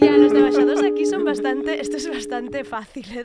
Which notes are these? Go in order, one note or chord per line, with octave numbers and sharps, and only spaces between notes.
D4 G#4